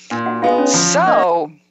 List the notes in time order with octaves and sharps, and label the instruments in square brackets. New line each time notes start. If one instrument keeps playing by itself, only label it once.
[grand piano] A#2
[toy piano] F#4 F#5
[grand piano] G#3 B3 [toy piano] F4 F5
[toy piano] C#4 C#5
[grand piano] F3
A#3 D#4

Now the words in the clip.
So